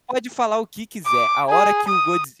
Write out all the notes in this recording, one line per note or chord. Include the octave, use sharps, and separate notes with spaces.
D6
G#4
D#6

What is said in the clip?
Pode falar o que quiser. A hora que o, Godz...